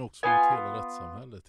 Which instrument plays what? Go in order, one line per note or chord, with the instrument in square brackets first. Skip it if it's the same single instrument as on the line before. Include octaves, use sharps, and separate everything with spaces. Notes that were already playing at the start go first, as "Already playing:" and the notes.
[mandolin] B3 D4 F4 G#5